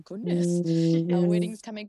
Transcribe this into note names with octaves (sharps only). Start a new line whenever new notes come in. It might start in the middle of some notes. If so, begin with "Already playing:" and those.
F3
E3
F3